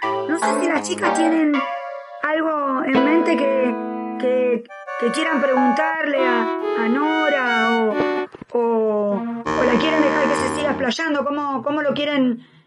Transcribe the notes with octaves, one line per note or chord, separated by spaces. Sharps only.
A2 G4 B5
A3 C#4 D4 B4 C5
G#2
G3 A#3 C#4 D#4 G4
C#5 D5 F5 B5
A3 B3 E4 B4
D5 G5
C#5 D5 F#5
G#5
E4 F#4
G#4 A4
F#5
F#5
D4 F#4
A#3
A1 D#2
D#4
F#2